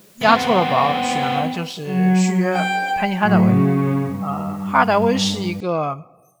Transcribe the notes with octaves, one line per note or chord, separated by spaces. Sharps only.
B3 C4
F#3
G5
A2 F#3
C#3
G2
G2